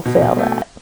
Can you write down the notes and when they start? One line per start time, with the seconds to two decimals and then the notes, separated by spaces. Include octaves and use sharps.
0.05 B2
0.22 B2
0.39 A3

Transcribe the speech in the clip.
fail at.